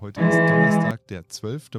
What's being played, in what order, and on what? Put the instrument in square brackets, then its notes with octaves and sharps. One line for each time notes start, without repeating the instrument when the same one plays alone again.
[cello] E3 G#3